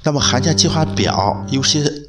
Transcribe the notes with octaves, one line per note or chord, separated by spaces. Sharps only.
G2
A2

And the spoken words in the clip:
那么寒假计划表有些